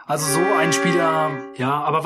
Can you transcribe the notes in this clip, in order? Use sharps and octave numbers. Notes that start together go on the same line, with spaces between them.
C#4 G4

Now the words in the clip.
Also so ein Spieler, ja, aber